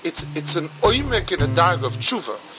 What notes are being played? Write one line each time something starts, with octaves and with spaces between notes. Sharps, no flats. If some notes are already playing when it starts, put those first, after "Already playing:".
D3
D1 C#3
A2 C3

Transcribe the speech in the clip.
it's it's an oimek in a dag of tshuva.